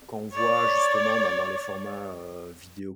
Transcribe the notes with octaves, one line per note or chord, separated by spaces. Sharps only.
C#5 D5